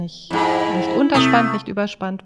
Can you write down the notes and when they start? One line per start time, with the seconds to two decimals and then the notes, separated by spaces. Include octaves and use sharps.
0.31 F2 G#2 E4
1.14 C3 A3 D#6